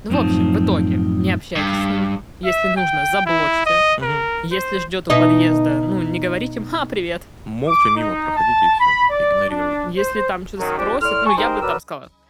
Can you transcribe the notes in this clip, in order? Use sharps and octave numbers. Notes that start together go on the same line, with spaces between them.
F#2 A2 F3 C4 D#4 A5
G2
E5
G5
E4
D#5
A#4
C5
B2 D#4 E5
D6
D#4
A5
B5
D5
D4
C5
F#2 D#3 F#3
F3 C4 D4 G4
A2 D5 C6 F6
G#5 A5 C#6
D#4 G4 G#4 A#4 C5
B2 F#3 A#4 B4 D5 E6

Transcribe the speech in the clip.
Ну, в общем, в итоге не общайтесь с ним. Если нужно, заблочьте. Мгм. Если ждет у подъезда, ну, не говорите им «Ха, привет». Молча мимо проходите и все, игнорируйте. Если там что-то спросят, ну, я бы там сказала